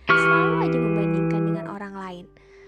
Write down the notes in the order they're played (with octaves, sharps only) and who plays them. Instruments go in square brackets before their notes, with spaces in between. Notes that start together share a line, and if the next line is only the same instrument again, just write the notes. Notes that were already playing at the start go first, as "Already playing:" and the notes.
[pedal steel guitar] E3 G4 C#6 F6